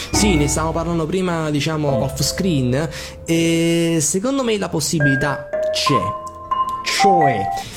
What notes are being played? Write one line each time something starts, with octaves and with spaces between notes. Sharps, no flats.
B1 G2 D#4 F#5 A5 C#7
C#2 C5 E5
D5
D#5
C6
C6
G5
F5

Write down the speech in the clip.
Sì ne stavamo parlando prima diciamo mm. off screen e secondo me la possibilità c'è. Cioè